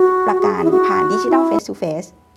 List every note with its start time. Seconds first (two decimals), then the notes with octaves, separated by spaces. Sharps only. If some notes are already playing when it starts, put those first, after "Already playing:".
Already playing: F#4
0.41 G#4
0.56 G#4
0.65 E4
0.71 F#4
1.29 E4